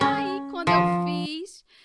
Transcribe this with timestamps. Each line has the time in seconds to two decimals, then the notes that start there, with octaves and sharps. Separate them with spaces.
0.01 C#4
0.67 F3